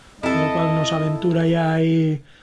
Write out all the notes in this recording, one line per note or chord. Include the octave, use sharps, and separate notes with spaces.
F2 E4 A4 D#5